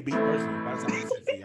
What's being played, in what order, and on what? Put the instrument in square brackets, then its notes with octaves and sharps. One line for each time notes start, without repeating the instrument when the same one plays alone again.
[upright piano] A1 A2 A3 C4 E4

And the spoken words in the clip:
b. personally, by the time I'm 50,